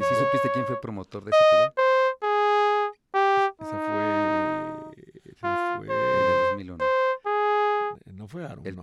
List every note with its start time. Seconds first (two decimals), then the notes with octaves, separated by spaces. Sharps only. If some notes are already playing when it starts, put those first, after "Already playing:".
Already playing: C#5
1.32 D#5
1.78 C5
2.23 G#4
3.14 G4
3.61 D#4
5.44 F4
5.90 C5
6.80 C5
7.27 G#4